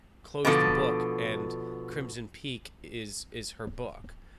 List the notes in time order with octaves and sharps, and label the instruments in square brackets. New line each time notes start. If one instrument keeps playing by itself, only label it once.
[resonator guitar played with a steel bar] B2 D3 F3 A4